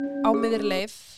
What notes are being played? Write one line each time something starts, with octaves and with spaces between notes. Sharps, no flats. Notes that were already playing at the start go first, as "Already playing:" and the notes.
Already playing: C#4 C#5
G#4